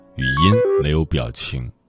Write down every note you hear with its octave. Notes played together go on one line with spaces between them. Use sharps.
G#6
C#6
B4
G4